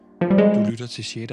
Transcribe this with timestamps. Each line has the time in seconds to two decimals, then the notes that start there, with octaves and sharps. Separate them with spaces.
0.21 F3
0.30 G3
0.38 G#3